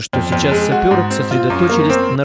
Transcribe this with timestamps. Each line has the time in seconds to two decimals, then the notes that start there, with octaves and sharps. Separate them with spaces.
0.13 F2
0.32 F2
0.52 G#3
0.72 F#4
0.91 G#2
1.10 C4
1.31 F4
1.50 F#2
1.69 A#3
1.90 C4